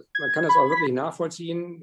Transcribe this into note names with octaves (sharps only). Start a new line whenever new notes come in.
G#6
B5
B6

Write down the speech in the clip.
Man kann das auch wirklich nachvollziehen.